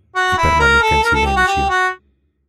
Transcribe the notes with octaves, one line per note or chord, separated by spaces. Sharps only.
F#4
E4
A#4
A4
A#4
A4
G4
F#4
G4
F#4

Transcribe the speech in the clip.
y permanezca en silencio.